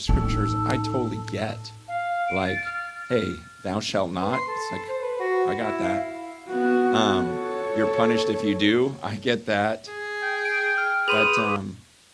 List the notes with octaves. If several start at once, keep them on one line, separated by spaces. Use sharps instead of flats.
A2 D#4 F4 A4
F5
D7
A6
F6
B4
C6
A4
C5
B4
F#4
E4
F5
B3 F#4
A4 C#5
G#4
G5
D7
F6
G#4 B4 C6 D#6 D#7 F7 F#7
D6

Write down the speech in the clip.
scriptures I totally get. Like, hey, thou shalt not. It's like, I got that. Um, you're punished if you do. I get that. But um,